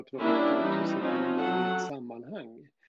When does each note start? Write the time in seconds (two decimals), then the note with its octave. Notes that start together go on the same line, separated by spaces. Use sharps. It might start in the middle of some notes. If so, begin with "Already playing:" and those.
0.19 G3 A#3 C#4 D4 E4
0.63 E3 G3 D#4
1.01 F3 C4 C#4 D#4
1.38 F#3 A4 F#5